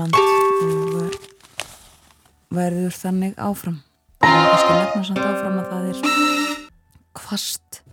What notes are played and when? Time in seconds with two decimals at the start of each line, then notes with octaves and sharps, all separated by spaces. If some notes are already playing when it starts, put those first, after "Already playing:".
0.13 G4 A5 C#6
4.23 C4 C#4 F4 D#5 A#5
5.16 G3 C4 C5
6.03 D4 A#5 E6 A#6